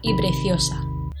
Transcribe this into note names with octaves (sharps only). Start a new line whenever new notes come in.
A1 C3 D#3 B5